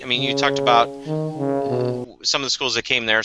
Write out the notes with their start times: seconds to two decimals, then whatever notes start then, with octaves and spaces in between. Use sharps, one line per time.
0.15 C#3
1.07 D#3
1.37 C#3
1.67 B2